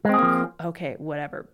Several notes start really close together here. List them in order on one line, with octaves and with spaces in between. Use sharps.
G#3 C4 G#4 A#3 F3